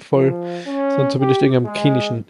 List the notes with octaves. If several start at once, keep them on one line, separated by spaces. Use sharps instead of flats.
F3
C#4
G4
G#3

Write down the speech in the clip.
voll, sondern zumindest irgendeinem chinesischen,